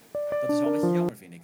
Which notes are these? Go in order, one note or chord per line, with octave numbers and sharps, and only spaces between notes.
D5
D5
D4
A#4
F3